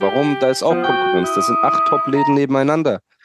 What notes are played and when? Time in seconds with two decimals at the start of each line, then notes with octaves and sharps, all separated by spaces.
0.01 G4
0.70 F3 B3
0.84 F#4 G5
1.24 E4 D#6
2.16 A#5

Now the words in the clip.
Warum? Da ist auch Konkurrenz. Das sind acht Top-Läden nebeneinander.